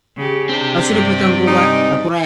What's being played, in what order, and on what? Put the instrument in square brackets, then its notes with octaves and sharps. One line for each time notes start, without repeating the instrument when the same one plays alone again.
[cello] C#3 G4
[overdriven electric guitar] C4 G4 [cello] D4
[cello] G2 D5
[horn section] G#3 D#4